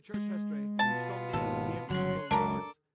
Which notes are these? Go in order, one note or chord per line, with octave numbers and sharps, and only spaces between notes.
G#3
B2 B3 F4 A5
G#1 D#2 A4
G1 C#3 F#3 C#5 C6 F#6
C#2 F#2 D4 A4 A#4 D6